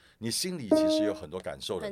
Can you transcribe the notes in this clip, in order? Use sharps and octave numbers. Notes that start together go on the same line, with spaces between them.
D#4